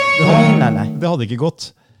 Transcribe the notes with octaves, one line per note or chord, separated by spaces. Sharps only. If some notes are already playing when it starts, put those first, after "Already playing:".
Already playing: C#5
D#3 F#3 A3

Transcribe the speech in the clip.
det hadde- nei, nei. Det hadde ikke gått.